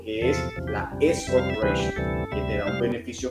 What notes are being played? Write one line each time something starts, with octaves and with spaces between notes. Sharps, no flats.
E2 C3 F3 A4
E2 C3 F3
G4
F2 C3 G3
G5
F2 C3 G3 E5
F5
E5
D2 C3 E3 G3 B4
G4
D2 C3 E3 G3 A4
D2 C3 G3 E5
C3 G3 F5